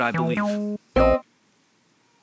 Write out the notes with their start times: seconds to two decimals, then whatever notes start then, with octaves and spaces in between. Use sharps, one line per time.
0.14 E3
0.37 G#3
0.96 A1 C4 D#5